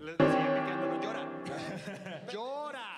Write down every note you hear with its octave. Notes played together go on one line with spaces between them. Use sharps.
D#3 E3 C4 D4 G4 C#5